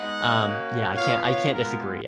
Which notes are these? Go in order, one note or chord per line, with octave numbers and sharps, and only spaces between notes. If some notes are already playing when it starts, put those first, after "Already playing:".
Already playing: G#3 B3 D#4 D#5 F#5
A#3 C#4 F#4
B3 F4 C#5 F5
C#5 F5
G#3 B3 F4 A#4